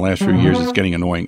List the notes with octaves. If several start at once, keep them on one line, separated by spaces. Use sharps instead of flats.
G3
F#3
A#2
D#3
B3